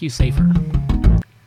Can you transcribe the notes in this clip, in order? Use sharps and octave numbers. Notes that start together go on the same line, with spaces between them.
C#3
F3
D#3
C#3
B3 D#4
A1 F#2